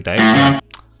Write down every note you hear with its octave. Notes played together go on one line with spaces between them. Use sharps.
A2
C#3